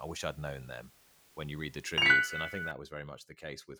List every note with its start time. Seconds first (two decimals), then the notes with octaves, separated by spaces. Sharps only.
1.98 F7
2.02 C#7
2.06 B6
2.10 F#6